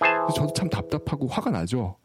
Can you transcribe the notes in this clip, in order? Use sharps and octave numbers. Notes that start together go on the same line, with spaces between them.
E3 G#4 C5 G#5 A5